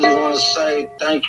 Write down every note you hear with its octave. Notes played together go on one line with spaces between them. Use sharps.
G#4 F5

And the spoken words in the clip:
just want to say thank